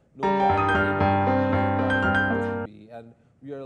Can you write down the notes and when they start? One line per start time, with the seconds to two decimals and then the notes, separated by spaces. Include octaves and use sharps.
0.23 G3 A#5
0.40 G5
0.49 G2
0.57 D#6
0.69 G6
0.75 G2 F6
1.00 G2
1.27 C4
1.53 G2
1.79 C4
1.90 G6
2.03 G2 F6
2.15 G6
2.30 A#3